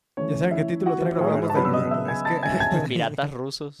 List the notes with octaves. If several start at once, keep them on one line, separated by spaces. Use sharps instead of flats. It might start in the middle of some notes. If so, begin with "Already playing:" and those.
E3 A3 C#4 C#5
E4 E5
F#4 F#5
G#4 G#5
A5
C#3 F#3 B3 B4 B5
E6
D#5 D#6
E5 E6
G#5 G#6
A5 A6
G#5 G#6
G#5 G#6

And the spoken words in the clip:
Ya saben qué título Siempre traigo hablamos del mismo. Es que, Piratas rusos.